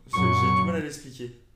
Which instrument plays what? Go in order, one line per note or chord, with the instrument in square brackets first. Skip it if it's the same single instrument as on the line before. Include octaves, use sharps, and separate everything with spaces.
[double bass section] F#2 A#2 F#3 [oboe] C#6